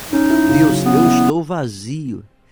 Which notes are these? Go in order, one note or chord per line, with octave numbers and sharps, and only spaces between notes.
C#4 D#4
E4
C#3
F#3
B3 C#4
E4